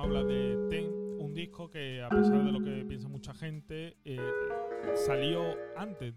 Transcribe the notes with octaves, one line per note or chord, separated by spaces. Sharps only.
G3 G#4 B4
G#3 A3 F#4 G#4
G#4 B4
A#3
A#2
G#4 D5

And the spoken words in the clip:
a hablar de Ten, un disco que a pesar de lo que piensa mucha gente, eh, eh, salió antes